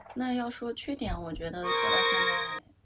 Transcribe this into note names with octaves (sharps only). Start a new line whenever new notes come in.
A#4 C5 C#6 D#6 G#6 A#6 D7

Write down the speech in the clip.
那要说缺点，我觉得做到现在